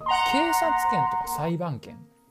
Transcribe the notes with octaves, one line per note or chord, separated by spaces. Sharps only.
F#5 A#5 C6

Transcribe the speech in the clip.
警察権とか裁判権